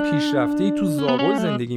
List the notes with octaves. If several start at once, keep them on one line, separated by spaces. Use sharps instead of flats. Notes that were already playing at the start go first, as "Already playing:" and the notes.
Already playing: D4
C#4
B3
C#4
A3
G#3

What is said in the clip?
پیشرفته تو زابل زندگی